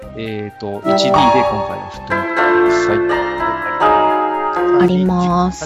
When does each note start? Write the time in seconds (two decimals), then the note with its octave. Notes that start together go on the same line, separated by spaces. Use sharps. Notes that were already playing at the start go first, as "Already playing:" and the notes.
0.85 G3 E4 E5
0.99 G3 D5
1.14 G#5 A#5 C#6
2.10 E4 C5
2.36 A3 D4 F4 C5
3.09 D5 A5 A#5 C6
3.40 E4
3.80 F#3 D#4 G#4 F5
4.56 F3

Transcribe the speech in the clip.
えっ、と、1D で今回は振ってみてください。はい、あります。あります。